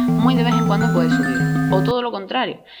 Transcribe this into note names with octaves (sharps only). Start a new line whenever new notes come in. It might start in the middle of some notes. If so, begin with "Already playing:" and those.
Already playing: B3
E3
E3
E3
E3 E6
E3
E3 F#6
B3
C4 G6
C4 A6
G6
D#3
C4
D#3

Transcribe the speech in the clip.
muy de vez en cuando puedes subirlo. O todo lo contrario,